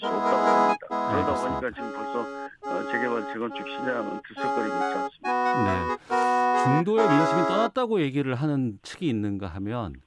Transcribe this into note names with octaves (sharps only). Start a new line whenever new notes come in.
G#3 B3 E4 G#4 A#4
A#4
A#4
G#5
G#3 B3 E4 G#4
C#4 G#4
C#4 G#4
C#4 G#4
C#4 G#4 G#5
F#5
B3 F#4 G#5
F#5
E5
G#4
B3 F#4 A#4
G#4
C#4 E4 G#4 A#4
C#5
B4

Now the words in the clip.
수 없다고 봅니다. 그러다 알겠습니다. 보니까 지금 벌써 어, 재개발, 재건축 시장은 들썩거리고 있지 않습니까? 네. 중도의 민심이 떠났다고 얘기를 하는 측이 있는가 하면